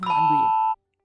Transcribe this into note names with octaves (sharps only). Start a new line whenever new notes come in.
A5 B5 E6